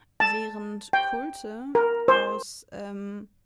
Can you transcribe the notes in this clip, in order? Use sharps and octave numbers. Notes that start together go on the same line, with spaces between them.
A5
G5
A#4
C5